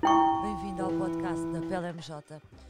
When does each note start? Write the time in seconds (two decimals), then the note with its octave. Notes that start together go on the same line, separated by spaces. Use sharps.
0.03 E4 G5 C#6
0.79 E3